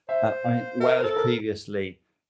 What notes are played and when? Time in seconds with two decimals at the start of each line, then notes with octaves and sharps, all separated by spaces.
0.09 C5 E5
0.45 F5
0.80 A#4 E5
0.99 C5
1.04 A4
1.16 A#4